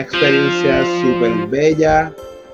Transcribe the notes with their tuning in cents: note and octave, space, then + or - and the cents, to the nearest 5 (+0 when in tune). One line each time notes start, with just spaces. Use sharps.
F3 +0